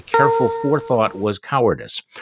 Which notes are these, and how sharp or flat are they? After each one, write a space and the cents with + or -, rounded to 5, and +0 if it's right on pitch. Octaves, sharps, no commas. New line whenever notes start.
A#4 -30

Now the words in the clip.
Careful forethought was cowardice.